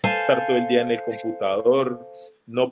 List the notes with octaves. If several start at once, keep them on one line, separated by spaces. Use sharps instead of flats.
A4 C5 F5 G#5 A5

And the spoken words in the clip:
estar todo el día en el computador, no